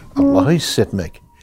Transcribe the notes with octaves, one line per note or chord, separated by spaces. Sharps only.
C#4